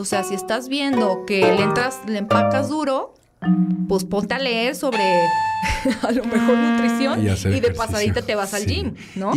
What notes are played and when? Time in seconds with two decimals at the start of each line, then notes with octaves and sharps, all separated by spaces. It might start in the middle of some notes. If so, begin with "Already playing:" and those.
0.12 F#4
0.93 F#4 B4
1.42 D#4 F4 A4
1.57 D#3 G3
1.80 C4
2.30 G#2 D5 F5
3.42 F3 F#3 D#4
4.92 A5
6.26 A#3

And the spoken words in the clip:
O sea, si estás viendo que le entras, le empacas duro, pues ponte a leer sobre a lo mejor nutrición y, de pasadita te vas al gym, ¿no?